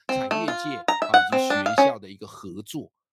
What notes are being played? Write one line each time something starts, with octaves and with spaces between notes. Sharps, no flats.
C4
A3
F4
A#5
E5
F#5
C4
D4
F5
C#4